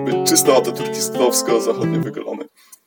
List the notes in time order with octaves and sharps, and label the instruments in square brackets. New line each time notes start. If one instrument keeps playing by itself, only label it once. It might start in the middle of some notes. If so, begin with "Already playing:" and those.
Already playing: [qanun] C#3
F#3
A3
A3
C4
G3
[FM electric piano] E3 [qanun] E4